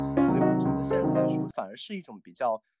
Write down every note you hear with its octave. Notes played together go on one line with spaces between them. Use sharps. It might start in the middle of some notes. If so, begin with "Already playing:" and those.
Already playing: C#2
C#4 F4
C3 D#3 F#3
D#4 F#4
C#2
A4 C5
C3 D#3 F#3
C5 D#5